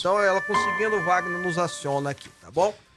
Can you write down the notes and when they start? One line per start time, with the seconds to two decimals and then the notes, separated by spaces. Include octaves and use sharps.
0.17 D5
0.54 C6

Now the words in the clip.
Então, ela conseguindo, o Wagner nos aciona aqui, tá bom?